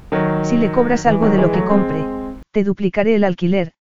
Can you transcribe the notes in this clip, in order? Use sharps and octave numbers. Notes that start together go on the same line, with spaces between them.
D#3 F#3
E3
D#3 F#3
E3 G#3
F#3 A3
G#3 C4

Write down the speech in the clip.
Si le cobras algo de lo que compre, te duplicaré el alquiler,